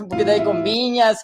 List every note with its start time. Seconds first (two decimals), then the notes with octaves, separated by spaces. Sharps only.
0.12 A2 E3 G3 F4 F5
0.38 E4 E5